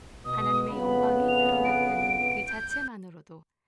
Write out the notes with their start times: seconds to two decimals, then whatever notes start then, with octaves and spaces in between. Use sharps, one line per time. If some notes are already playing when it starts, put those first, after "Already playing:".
0.25 B2 D#6
0.68 F2 C#3 B3 B5
1.29 F7
1.64 D7
2.48 G6